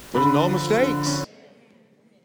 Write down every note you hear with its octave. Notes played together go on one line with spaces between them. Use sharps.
D3 B5
F3
D3
C#4